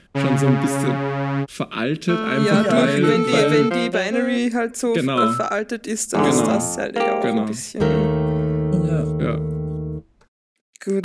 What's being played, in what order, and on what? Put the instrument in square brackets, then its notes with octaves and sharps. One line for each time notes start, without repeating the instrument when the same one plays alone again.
[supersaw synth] C#3
[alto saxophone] A3
A3
A4
F3
F#3
C4
[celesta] E6
[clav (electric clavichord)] E2 G#2 D3
F2
A#3 G4
[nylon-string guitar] D#2 D#3 A3 A#4